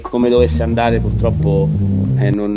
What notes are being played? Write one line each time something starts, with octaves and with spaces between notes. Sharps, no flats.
A#3
D#2
A#3
A#2
A#1
G#2
D#2
D#3
G#3
G2
C4
C3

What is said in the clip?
come dovesse andare purtroppo eh, non,